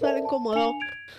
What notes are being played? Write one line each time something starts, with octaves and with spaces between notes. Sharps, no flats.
A4 A#4 C5 D5 E5 A5
A5
D4 G#5 C#7 F7
G#6 D7 F7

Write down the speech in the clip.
salen como dos.